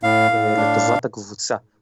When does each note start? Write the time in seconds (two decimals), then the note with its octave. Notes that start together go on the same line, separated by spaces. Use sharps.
0.03 A2 F5
0.31 A2
0.57 D4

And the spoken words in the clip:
אה, לטובת הקבוצה,